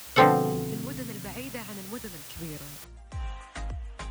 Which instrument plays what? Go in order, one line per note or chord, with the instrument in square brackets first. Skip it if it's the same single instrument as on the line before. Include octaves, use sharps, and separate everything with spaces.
[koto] B2 D3 F3 C4 A4 F#5